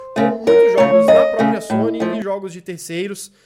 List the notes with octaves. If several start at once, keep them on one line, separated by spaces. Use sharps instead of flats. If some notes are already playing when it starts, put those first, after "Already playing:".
Already playing: C5
C#3 A3
F#2 A#4
C#3 A3 C#5
F#2 D#5
C#3 A3
A2
F3 A3